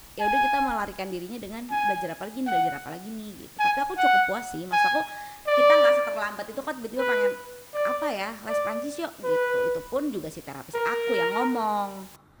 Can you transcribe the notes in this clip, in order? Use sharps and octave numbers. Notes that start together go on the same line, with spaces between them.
G#5
G#5
F#5
G#5
F#5
G#5
D5
B4
D5
D5
B4
A#4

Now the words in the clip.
Ya udah kita melarikan dirinya dengan belajar apa lagi belajar apa lagi nih gitu. Tapi aku cukup puas sih. Maksud aku kita nggak seterlambat itu kok tiba-tiba pengen apa ya les Prancis yuk gitu. Itu pun juga si terapis aku yang ngomong.